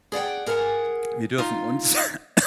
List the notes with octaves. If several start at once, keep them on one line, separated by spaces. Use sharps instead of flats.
G#4 D5 F#5 G5
G#4 A#4 B4 F5 F#5 G#5
D#4 F4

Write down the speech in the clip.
Wir dürfen uns